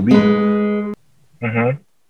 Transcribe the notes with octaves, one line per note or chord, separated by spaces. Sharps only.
G#3 B4